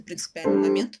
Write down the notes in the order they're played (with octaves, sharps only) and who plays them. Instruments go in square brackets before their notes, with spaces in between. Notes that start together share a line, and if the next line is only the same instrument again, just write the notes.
[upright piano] G3 D4 A4 C5